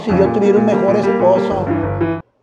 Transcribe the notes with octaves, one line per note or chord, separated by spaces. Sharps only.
F2 C#3
A#2
G3 A#3
A#2
G3 A#3
A#2
G3 A#3
A#2
G3 A#3
G1
G2 E3
G1
E3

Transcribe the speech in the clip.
si yo tuviera un mejor esposo.